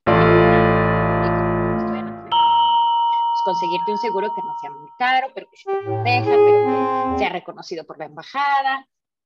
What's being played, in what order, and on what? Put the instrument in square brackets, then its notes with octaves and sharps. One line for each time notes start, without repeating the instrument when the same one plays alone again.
[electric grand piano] A1 A3 F4 D5
[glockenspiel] A#5 E6 F#7 G7
[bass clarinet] G4
A2
G#4
C4
E2